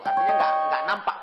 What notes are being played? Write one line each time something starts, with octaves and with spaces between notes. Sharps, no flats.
G5
C#5
D#5
C#6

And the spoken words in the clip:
artinya nggak nggak nampak